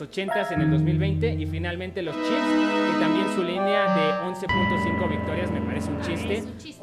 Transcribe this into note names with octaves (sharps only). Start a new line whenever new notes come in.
E5 F5 A#5 G#6
F2 D#3
G#3 B3 D#4 B4 E5
D5 G5
F#3
F2 A2 G3 B5